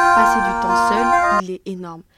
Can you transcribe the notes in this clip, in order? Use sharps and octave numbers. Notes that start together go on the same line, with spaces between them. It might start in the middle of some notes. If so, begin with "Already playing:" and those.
Already playing: F4 G5
A#3
A#3
F4
F4 G5
F5
F4 D#5